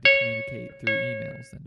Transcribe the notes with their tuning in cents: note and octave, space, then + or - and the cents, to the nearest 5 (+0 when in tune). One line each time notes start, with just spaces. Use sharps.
C#5 -10
C#5 -25